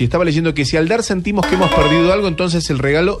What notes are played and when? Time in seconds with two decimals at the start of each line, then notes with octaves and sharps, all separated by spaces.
1.43 D4
1.52 C#4
1.62 C#5
1.72 E4
1.81 C#5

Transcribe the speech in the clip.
Y estaba leyendo que si al dar sentimos que hemos perdido algo, entonces el regalo